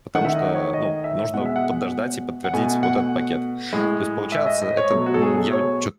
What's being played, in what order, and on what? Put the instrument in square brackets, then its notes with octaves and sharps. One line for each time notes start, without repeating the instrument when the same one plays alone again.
[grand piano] D#3 A3 F#5
E5
D#5
C#5
D#5
E5
B2 G#3 F#5
E5
F#5
F#5
B2 A3 G#5
F#5
A2 G#3
E5
D#5
D#5
C#5
B2 F#3 A3
F#4
A4
G#4
A4
C#5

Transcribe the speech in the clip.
потому что ну, нужно подождать и подтвердить вот этот пакет. То есть получается, это я что-то